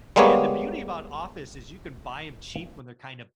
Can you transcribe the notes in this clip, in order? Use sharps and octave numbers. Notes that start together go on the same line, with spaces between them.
G3 G#3 A#3 B3 C#5